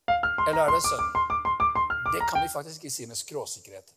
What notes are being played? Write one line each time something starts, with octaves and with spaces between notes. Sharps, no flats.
F5
F6
C6
A#5
C6
D6
D6
C6
D6
C6
D6
C6
F6
D6
A#5
G5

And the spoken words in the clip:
eller er det sønnen? Det kan vi faktisk ikke si med skråsikkerhet.